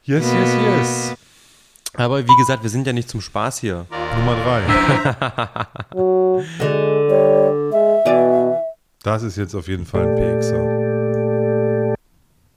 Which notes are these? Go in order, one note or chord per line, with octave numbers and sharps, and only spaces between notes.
B2 A#3 B3
B5
D#2 F4 A#4 D5
F#2 E3 D4 C5 E5 A#5 E6 B6
F#3
D3 G#3 F#4
G3 C#5
G#3 E5
B2 E3 D5
A#2 A3 G4 A4 D5